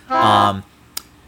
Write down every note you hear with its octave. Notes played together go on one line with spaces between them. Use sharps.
C4 E4 F4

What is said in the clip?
Um,